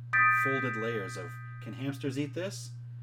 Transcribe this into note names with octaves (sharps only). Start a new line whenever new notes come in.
D#6 G6 A6 B6 D7